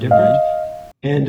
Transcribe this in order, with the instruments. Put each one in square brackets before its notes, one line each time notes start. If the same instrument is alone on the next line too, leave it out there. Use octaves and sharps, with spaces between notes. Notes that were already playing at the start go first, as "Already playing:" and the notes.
[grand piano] D#5 F5